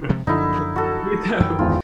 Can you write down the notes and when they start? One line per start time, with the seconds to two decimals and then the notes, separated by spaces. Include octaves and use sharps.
0.09 C3 F3 G#3
0.27 F#2 D3 F3 D#4 E4
0.76 F#4 A4
1.40 F#2 D#3 G5
1.59 G#1 E2 F4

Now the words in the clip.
Então,